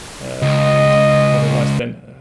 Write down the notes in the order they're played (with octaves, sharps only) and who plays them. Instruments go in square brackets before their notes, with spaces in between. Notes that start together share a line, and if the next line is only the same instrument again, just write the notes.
[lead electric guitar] C#2 [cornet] D#5